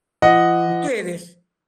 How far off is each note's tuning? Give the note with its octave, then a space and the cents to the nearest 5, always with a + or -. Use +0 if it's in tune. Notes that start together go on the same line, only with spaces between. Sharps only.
F3 -45 D#5 +0 F#5 +0